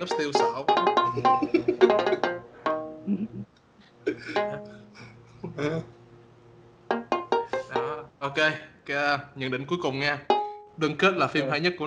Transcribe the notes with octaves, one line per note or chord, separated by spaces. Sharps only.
A#4
G#4
A#4
G#4
F4
G#4
F4
C4
A#3
G#3
F3
G#3
F3
D#3
G#3
A#3
F4
A#4
C5
A#4
G#4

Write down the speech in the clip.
of Steel sợ quá. Đó ok. Cái nhận định cuối cùng nha. Đừng kết là phim Ờ. hay nhất của